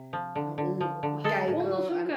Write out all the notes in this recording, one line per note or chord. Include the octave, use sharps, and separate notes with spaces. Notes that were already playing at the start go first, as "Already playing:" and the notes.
Already playing: C3
F3
D3
D3
F3
D3
G#3 A4
A2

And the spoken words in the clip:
Ja, kijken onderzoeken.